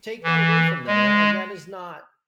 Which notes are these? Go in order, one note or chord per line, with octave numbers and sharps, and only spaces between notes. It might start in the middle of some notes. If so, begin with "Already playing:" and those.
E3
G#3